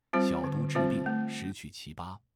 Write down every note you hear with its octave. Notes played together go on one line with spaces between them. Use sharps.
G3 C4 F4 C5
D3
G3 C4 F4 C5
A3